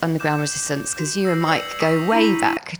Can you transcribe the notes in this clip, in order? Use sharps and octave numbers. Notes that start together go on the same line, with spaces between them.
D6 G6 E7
F#4
E6 A#6 C7
B4 D5 G#6 C#7 F#7
C#6 D#6 B6
D4 E4 B5 D#7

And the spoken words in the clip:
Underground Resistance? Because you and Mike go way back,